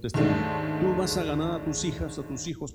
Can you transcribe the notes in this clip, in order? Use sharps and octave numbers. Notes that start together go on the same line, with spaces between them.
D#2 G#2 D#3 G#3 A3 D4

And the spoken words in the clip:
testimonio. Tú vas a ganar a tus hijas, a tus hijos